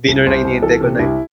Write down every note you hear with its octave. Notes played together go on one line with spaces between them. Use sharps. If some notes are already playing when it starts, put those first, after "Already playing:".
C2
C2 C5
C2
E3 A4
C3
D4
C2 E4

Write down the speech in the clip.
dinner na iniintay ko na,